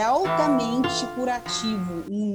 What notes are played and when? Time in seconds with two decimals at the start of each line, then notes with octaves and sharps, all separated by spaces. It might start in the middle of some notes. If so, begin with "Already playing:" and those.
0.24 A2 E3 E4
0.84 F4
1.46 F3 F#3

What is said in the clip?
altamente curativo um